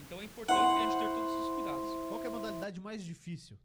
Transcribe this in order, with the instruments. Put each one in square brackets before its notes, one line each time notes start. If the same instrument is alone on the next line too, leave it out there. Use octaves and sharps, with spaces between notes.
[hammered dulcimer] E4 C5 C#6 [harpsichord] F#5